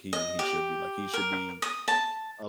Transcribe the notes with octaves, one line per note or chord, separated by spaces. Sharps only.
D#5
G4
A#4
D#6
A5